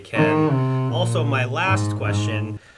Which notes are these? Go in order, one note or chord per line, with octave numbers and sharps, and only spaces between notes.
D#3
C3
A#2
G#2
G#2